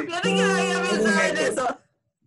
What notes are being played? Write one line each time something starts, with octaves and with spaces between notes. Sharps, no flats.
F#3 G4 B4